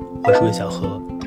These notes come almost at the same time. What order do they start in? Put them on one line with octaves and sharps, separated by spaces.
F5 B4 D#5 D#4